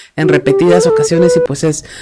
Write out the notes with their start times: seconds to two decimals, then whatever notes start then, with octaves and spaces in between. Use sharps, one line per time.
0.22 F#4
0.45 G4
0.67 A4
0.83 B4
0.90 A4
1.11 B4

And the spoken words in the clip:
en ocasiones y pues es